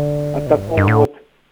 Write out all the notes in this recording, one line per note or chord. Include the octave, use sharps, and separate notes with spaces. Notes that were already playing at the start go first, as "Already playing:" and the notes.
Already playing: D3
B2
G2
A2
G2
A2